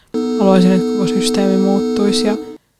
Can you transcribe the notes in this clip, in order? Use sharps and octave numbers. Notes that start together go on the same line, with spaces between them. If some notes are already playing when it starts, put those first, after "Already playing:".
B3 D#4 A4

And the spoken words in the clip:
haluaisin, että koko systeemi muuttuisi ja,